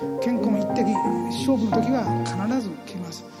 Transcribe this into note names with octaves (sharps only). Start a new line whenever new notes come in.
C#3 A#4
C5
G#3 C4 C#5
D#5
C3 G5
A#5
F3 A#3 G#5
C3
D#3 A#3 F5
A#2 G#5